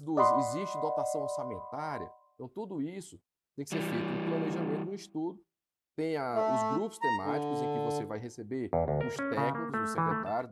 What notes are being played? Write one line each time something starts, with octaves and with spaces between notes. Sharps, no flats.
D5 D#5 F#5 B5 C6
E3 G3
A3
A#5
D3
E2
D2
A#4
C#4
C#3
A#3
A3
E3
A3
A5